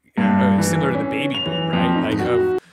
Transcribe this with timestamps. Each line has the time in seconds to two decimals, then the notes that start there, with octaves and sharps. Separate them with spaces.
0.18 G2
0.58 E3
0.95 C#4
1.35 F7
1.46 E3
1.73 F2
1.95 D#4
2.19 F#4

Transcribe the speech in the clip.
uh, similar to the baby boom, right? Like Yeah. of